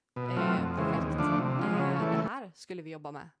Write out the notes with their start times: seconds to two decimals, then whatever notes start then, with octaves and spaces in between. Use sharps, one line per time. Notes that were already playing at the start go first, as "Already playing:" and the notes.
0.16 B2
0.37 F#3 A3 C4 F4
0.57 F2
0.77 C#3 E3 G#3 C4
0.99 D#2
1.18 D3 F3 A3 D4
1.39 C3
1.59 F3 G#3
1.79 C#3
2.00 E3 A3